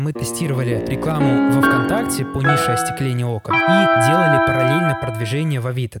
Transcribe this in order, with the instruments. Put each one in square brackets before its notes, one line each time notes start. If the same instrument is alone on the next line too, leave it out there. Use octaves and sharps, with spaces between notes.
[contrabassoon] A#2
A#1
[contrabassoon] G#2 [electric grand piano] C#4
[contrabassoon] F#1 [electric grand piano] C#6 F6 G6
[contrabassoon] E3 [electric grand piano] F#5 E6 G#6
[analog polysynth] E4 G5